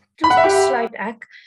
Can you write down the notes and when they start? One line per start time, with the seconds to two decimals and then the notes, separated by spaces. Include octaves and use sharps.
0.24 B5
0.30 F#5
0.37 E5
0.44 G4